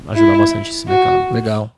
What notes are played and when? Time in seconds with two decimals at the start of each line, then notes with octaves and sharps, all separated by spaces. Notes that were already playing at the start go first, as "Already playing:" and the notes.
0.14 E4
0.87 F#4